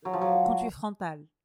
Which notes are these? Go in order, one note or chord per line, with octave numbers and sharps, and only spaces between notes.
F#3
F3
F#3